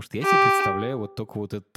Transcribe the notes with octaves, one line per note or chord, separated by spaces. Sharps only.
G4